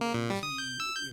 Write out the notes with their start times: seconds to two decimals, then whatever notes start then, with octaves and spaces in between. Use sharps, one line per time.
0.01 A#3
0.14 A#2
0.30 G3
0.43 D#6
0.58 G6
0.80 E6
0.95 G6